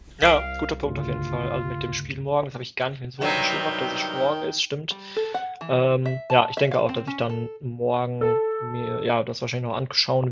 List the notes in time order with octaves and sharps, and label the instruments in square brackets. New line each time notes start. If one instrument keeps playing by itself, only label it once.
[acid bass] C2 [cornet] F5 [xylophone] B6 C7 D7
[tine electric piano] D2 G2 C#3 [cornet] F4
[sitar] G2 C3 F#3 [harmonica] D#3 G5
[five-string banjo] G3
A4
F#5
E3
E5
A5
E5
F5
C4
C#4
A4
[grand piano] A4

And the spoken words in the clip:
Ja, guter Punkt auf jeden Fall. Also mit dem Spiel morgen, das habe ich gar nicht mehr so auf dem Schirm gehabt, dass es morgen ist, stimmt. Ähm, ja, ich denke auch, dass ich dann morgen mir, ja, das wahrscheinlich noch anschauen